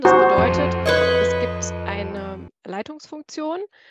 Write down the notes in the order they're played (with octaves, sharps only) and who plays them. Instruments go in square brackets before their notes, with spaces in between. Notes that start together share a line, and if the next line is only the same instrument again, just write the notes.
[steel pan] F#4 [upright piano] C5
[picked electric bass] F2
[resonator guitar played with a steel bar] B4 C#5 D#5